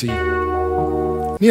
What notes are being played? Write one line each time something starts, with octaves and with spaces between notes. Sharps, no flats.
D#2 F#4
D#2
D#2
D#3
D#3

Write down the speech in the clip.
hy? Nie